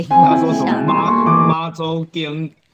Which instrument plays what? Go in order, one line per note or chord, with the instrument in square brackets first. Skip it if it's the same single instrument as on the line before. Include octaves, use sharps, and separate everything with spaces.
[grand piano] C4 [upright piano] G#5
[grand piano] E4
G#3
B2
[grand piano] G3 [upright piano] C6
[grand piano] A#3 [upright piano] C#6
[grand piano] E3 [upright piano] D6